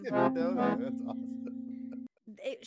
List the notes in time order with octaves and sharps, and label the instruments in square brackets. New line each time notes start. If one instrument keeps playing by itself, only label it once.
[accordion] C3 F3 G#3 [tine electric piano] C4
[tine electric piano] C4
A#3
[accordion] E3 G#3 B3